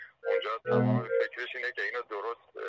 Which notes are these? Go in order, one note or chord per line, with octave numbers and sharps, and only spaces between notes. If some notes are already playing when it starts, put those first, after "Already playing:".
A#4 C5
B2 G#3 B3 A4 B4
A#4 C5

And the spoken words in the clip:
اونجا تمام فکرش اینه که اینو درست